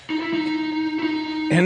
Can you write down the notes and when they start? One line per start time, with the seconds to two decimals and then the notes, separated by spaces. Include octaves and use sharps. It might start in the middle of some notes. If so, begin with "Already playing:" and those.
0.10 D#4
0.22 E4
0.33 D#4
0.99 E4
1.03 D#4